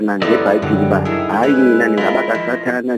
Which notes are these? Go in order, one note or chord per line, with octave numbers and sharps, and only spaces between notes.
F#2 G3 B3 E4 A4 D5 D#5
F#2 D3 F#3 G3
A2 D#3 E4 G#4
G#3 C#4 B4
E4 F4 A#4 D#5
F3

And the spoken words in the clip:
nangebhayibhile uba hayi nina ningabakasathana